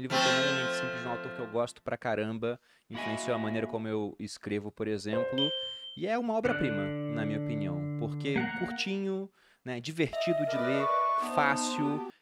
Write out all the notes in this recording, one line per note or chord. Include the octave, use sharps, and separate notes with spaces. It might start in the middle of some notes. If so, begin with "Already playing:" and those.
F3 A3 C4
A#3 E4 F#4 D#5 E5 G#5
C5
G7
D3 A4 D5 F#6
A#3 F#5 A#5
D#5 E5
A#4 B4 D5 A5
C#6
B3 D#4 C5 A5
A#3 F#4 G4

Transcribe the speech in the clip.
livro tremendamente simples de um autor que eu gosto pra caramba, influenciou a maneira como eu escrevo, por exemplo, e é uma obra-prima, na minha opinião, porque curtinho, né, divertido de ler, fácil